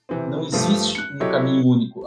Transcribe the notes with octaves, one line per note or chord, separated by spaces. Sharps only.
C3 E3 C4
G2 F3 A3 G4
F#6 C#7
F#3 E4 G4 A4 C#5 D#5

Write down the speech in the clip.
não existe um caminho único.